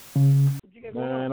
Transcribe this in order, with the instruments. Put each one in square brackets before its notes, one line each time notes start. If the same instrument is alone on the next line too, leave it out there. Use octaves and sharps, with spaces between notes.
[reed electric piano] C#3